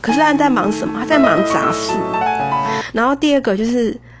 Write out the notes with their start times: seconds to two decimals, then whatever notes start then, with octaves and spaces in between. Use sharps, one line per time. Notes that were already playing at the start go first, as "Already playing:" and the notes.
0.09 D#3 G#5
0.34 D#3
0.60 A3
0.86 A3
1.11 A2 E5
1.24 D#5
1.37 A2 D#5
1.50 C#6
1.63 A2 E6
1.88 F#3 A5
2.13 A3 A5
2.21 F#5
2.26 G#5
2.39 C#3 G#5
2.52 B5
2.65 A3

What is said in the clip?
可是他在忙什么？他在忙杂事。然后第二个就是，